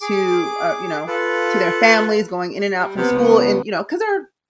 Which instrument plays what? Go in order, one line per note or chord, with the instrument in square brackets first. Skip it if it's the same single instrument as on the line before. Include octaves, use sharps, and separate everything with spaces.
[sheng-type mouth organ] G#4 D6
F4 A4 B4
[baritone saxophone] G3
[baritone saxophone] C3 [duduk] B3
[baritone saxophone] C#2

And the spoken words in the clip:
to, uh, you know, to their families going in and out from school. And, you know, because our